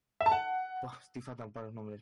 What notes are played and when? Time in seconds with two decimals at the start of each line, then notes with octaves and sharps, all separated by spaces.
0.21 E5
0.26 A5
0.32 F#5